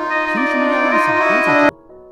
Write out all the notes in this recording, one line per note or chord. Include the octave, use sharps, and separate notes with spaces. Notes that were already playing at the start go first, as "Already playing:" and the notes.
Already playing: D#4 F4
D#5
D#5
D5
D4
D#4
E4
D#4 F4 D#5
F4
E4 F#4
D4 E4